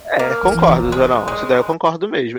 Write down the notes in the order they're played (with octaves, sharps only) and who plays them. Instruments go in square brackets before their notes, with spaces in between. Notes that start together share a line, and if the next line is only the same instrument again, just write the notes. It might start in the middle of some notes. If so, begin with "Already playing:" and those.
[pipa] A#3
[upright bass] F3
E3
F3
E3
[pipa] G#3
G#3